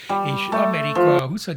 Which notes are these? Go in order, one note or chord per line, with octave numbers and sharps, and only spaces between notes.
G3
A3
F3